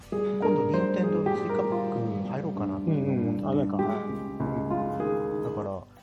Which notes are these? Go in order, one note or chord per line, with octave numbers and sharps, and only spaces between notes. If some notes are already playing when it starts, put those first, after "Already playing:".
G3 G#4
G2 A#4
G3 C5
G2 G#4
G4
G3
A#4
G3
F4
G3
G3
G2
G3
G2
G2
G#3 G4
C#2
C#2
G#3 F4
D#3 G#4
D#3